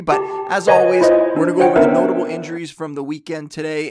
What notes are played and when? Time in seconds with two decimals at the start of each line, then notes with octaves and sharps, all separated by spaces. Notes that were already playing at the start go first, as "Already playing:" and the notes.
0.12 G4 A5
0.67 B4 C#5 D#5 G#5
1.01 E4 F4 C5 D#5
1.36 D4
1.59 F4 C5 C#5 F#5 G5
1.76 B3 C#4 D4 A#4 B4 E5